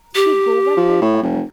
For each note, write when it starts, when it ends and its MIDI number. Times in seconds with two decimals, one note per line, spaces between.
0.15 1.01 67
0.77 1.01 53
1.01 1.20 45
1.22 1.42 29